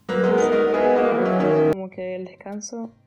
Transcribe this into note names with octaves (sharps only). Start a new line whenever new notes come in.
F#3 A#3 B4
G#3 B3
A#4
B3 D#4
D#4 F#4 A#4
B3 E4 G#4
A#3 D#4 F#4
E3
F#3
C#4 E4
D#3 C#4 E4